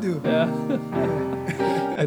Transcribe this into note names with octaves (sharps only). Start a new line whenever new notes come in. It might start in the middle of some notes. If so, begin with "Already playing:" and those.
Already playing: G2 A#3 C#4 F4
C3 D#3 A#3
F2 C3 G3
G3 C#4 G4 A#4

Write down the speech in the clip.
do. Yeah. Yeah. I